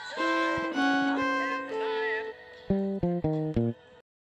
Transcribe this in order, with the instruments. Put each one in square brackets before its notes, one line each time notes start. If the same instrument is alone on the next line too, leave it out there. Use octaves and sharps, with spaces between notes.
[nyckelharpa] E4 C5
C#4 F#5
C5
A4
[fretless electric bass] G3
F3
D#3
A#2